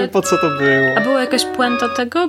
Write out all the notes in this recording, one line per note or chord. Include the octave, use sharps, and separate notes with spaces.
C#5 E6
E5 A#6
D5
D#4 F#4
C#5 D#6